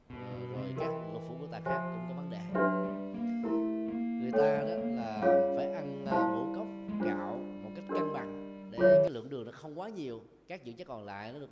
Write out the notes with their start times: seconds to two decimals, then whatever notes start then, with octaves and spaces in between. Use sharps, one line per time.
0.10 B2
0.32 B2
0.54 C3
0.76 E3 G4 A#4 D#5 G5
1.66 F3 G4 C5 E5 G#5
2.49 G3
2.54 F#3 D4 G4 B4 E5
2.84 G3
3.14 A#3
3.43 A3 E4 G4 A#4
3.88 A#3
4.33 A3 A4 C#5 E5 G5
4.55 A3
4.77 A#3
4.99 A3
5.17 G#3
5.22 G3 C#4 F4 G#4 C#5 F5
6.06 G#3
6.11 G3 E4 G4 C5 F5 A5
6.89 G#3
7.00 G3 D4 F4 G#4 C5
7.89 D4 G4 A#4 D#5
8.78 F#3 F4 G#4 C#5 E5
8.89 D#3